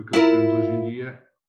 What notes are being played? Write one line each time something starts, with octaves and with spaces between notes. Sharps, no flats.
E4 F4 A#4